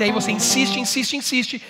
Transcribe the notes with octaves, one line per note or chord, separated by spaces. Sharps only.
B3
G3
F3
A#3
G3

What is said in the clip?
E aí você insiste, insiste, insiste.